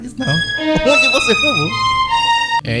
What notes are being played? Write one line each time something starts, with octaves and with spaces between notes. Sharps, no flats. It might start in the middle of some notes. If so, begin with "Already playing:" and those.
G#6
D#4
E6
D#6
C6
A#5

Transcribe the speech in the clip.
disse, não, onde você for, vou. É,